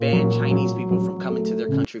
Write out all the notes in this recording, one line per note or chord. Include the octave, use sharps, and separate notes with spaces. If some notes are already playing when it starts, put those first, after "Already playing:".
Already playing: A#2
F#3
F#3
F#3
A3
C#3